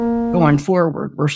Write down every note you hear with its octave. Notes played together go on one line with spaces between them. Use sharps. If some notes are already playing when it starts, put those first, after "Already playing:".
Already playing: A#3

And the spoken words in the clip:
going forward